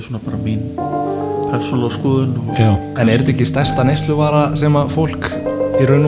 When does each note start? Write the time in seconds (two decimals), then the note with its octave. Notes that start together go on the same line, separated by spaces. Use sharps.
0.22 F2 D3
0.78 G2 F4
0.80 D3
0.92 F4
1.07 G4
1.21 G#4
1.35 G2 D3
1.92 G#2 D#3
2.48 G2 D3 G5
3.05 F2 C3 D#3
3.61 G#2 D#3 G5
4.18 G2 D#3
4.75 F2 D3
5.32 G2 D3 D#5
5.46 C5
5.60 C5
5.74 C5
5.88 A#4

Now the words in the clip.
er svona bara mín persónulega skoðun en er þetta ekki stærsta neysluvara sem að fólk í raun